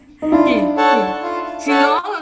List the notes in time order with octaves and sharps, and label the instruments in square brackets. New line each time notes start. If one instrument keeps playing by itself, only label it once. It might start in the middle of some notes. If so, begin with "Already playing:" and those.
[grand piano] D#4
[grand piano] D4 E4 [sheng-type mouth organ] F4
[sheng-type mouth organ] A4 C#5 F#5 A5
F4
A4 C#5 F#5 A5